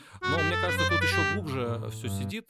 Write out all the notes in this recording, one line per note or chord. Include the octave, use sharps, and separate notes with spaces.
F#2 F#4
G4
A4
F#2 B4
C5
D5
B4
G2 G4
A2
G2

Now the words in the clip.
Но мне кажется, тут еще глубже все сидит.